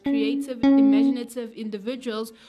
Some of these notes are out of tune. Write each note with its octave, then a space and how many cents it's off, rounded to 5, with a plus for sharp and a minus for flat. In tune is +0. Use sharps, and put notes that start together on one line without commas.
C#4 +15
C#4 -15